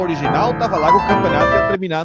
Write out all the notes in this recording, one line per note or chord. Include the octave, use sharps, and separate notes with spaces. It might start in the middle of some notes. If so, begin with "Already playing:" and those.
Already playing: A1 G2 F3
A1 G2 D3 F3 G5
C6
B5
A5
B1 A2 G3 G5
C5
D5
E5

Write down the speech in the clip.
original estava lá que o campeonato ia terminar